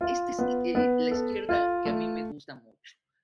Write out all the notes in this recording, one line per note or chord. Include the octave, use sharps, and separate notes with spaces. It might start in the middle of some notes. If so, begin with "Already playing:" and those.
F4
B3
B3
A4
F4
A3